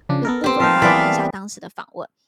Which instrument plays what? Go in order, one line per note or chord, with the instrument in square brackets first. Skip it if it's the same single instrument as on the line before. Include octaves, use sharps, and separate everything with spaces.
[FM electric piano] C#3 F3 D4
B3 A4 A#4
[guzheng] C4 G4
[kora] F3 D#4 [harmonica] F5 A5
[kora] E3 A#3 B3 [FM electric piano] G#4 F#5 C6 [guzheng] D5